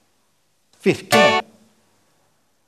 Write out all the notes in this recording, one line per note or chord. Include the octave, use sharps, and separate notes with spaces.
A3 F#4 D5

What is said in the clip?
Virkelig?